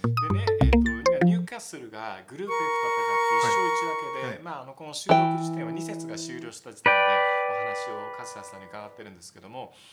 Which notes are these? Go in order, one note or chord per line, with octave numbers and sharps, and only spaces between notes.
A#2
D#6
G2
A4
C2
A#3
A6
C5
F3
A#4 C#6
E3 G5
B4 D5 G5